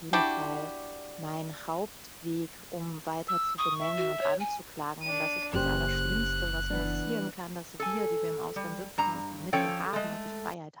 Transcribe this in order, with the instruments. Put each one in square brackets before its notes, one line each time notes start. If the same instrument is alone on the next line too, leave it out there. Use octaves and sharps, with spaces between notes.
[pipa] D4 E4 F#4 G4
[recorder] E6
[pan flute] C#6 [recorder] D#6
[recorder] E5
[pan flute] F#4
C#5
G#5
[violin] D4 D#7
[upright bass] F#1 [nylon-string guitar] C#4 G4 C5 [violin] F#6
[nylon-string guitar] E3 B3 D4
[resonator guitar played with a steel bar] A4 G#5
G3
G2 A#5
F3 C#4 A4 C#5 G5
G#3 A3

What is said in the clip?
jeden Fall mein Hauptweg, um weiter zu benennen und anzuklagen. Denn das ist das Allerschlimmste, was passieren kann, dass wir, die wir im Ausland sitzen und die Mittel haben und die Freiheit